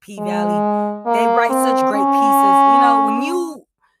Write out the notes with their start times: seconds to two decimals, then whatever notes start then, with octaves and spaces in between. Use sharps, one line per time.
0.18 G#3
1.06 A#3
1.50 C4
1.93 C#4